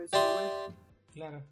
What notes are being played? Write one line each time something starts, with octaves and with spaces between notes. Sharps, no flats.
G4 D5 E5 C6 D#6